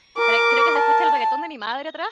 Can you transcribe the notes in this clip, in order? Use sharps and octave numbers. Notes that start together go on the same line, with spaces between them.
A#4 D6
A5